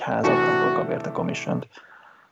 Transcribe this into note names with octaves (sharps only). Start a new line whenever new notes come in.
C3 E3 A3 D4 F#4 A4